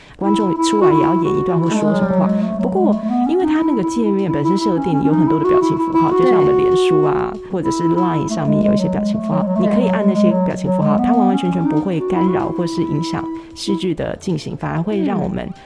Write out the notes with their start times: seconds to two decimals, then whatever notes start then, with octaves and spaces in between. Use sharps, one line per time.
0.24 E4
0.57 E4
0.81 F#4
0.91 E4
1.24 F#4
1.58 E4
1.74 G#3
1.92 F#3
2.09 F#3
2.25 G#3
2.42 A3
2.59 F#3
2.76 G#3
2.92 A3
3.03 A3
3.10 B3
3.26 C#4
3.43 D#4
3.59 E4
3.82 E4
4.04 E4
4.27 E4
4.44 E4
4.60 E4
4.77 C#4
4.93 C#4
5.04 C#4
5.11 D#4
5.28 E4
5.45 F#4
5.61 E4
5.78 E4
5.94 E4
6.11 F#4
7.62 E4
7.95 E4
8.29 A3
8.47 G#3
8.63 G#3
8.79 F#3
8.97 G#3
9.13 A3
9.30 F#3
9.42 G#3
9.47 F#3
9.55 A3
9.64 G#3
9.81 F#3
9.98 G#3
10.13 G#3
10.31 F#3
10.64 F#3
10.81 G#3
10.98 B3
11.32 C#4
11.65 D#4
11.99 F#4
12.15 E4
12.28 F#4
12.40 E4
13.67 E4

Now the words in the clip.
观众出来也要演一段或说什么话。不过，因为它那个界面本身设定有很多的表情符号，就像我们脸书啊，或者是 Line 上面有一些表情符号，你可以按那些表情符号，它完完全全不会干扰或是影响戏剧的进行，反而会让我们